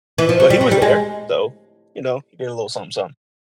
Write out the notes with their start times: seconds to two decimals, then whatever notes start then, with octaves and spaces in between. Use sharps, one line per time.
0.18 E3
0.29 F3
0.40 F#3
0.50 G3
0.61 F#3
0.72 G3
0.82 G#3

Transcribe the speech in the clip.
But he was there, so you know, he did a little something something.